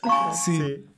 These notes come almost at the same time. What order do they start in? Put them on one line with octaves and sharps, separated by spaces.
A#5 F5 C#6 G#5